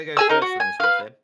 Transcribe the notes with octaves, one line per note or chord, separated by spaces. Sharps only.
G#4 G#5 E6
D#4 A#4
F#4
G#5
B4 F5